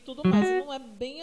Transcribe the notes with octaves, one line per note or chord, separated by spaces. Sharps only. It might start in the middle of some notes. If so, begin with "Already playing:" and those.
F#3
G#3
F#4